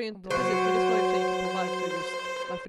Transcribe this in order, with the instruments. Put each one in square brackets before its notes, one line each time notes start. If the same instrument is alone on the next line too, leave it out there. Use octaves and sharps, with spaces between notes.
[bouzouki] F#3 [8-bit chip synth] C5